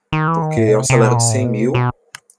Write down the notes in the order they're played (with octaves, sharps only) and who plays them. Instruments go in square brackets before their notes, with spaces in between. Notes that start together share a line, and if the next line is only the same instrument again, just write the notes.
[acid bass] D#3
E3
D#3
A2
B2
C3
C3
B2
A#2
A2
B2
C3
B2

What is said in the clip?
porque é um salário de 100 mil,